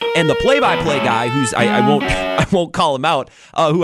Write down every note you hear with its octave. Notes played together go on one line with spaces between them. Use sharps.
A#4
E2 B4
G#2 C#5
A4
G#3
C#4 F#4